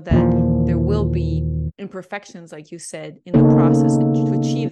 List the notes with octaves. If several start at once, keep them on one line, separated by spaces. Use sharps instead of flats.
D#2 A#2 E3 F3
C#3 A#3 B3 D#4 A4 C#5